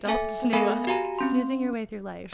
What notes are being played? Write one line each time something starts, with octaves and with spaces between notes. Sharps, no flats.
A4 E5 G#5
B3 A4 A#4 F5 G#5 B5
F#4 G4 F5 G#5 A#5 B5
C4 C#4 C6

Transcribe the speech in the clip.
don't snooze, book. snoozing your way through life.